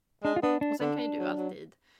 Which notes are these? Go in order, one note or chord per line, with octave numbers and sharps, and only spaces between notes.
G#3 D4
F4
B3 D4
D4
D3 D4
F#3
F#3